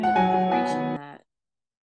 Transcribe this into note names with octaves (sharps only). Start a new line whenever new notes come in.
F#5
F#3 G#5
F#3
B3 G#5
D#3